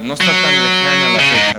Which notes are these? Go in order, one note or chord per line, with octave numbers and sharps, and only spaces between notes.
F#3
C#3
G#2 D#4